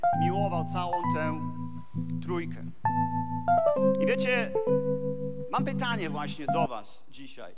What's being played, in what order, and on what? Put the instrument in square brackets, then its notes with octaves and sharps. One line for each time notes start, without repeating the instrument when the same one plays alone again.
[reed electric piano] F5
A2 E3 B3 G5
A5
A2 E3 B3 B5
A2 E3 B3
A2 E3 B3 A5
F5
E5
D5
D3 G3 C4 C5
A4
D3 G3 C4 B4
D3 G3 C4
D3 G3 C4 F5